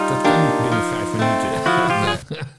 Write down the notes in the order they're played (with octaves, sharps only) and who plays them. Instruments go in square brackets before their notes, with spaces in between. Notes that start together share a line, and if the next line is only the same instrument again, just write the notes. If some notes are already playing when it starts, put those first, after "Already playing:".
Already playing: [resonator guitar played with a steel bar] G3 [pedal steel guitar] D#4 F4
[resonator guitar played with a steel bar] A#3 D4 G4
F3
A3 C4
[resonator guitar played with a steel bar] F3 [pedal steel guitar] E4 F#4
[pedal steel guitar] F4 G4
G#4